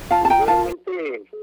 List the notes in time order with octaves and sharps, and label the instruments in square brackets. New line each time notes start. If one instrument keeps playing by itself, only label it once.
[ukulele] F4 F5 A5
A5
G5 A#5
A#4 F5 A5